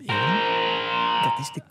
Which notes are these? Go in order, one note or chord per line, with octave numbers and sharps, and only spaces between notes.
A#4 C5